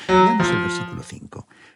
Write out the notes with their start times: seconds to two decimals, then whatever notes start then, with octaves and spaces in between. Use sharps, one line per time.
0.09 F#3
0.40 F3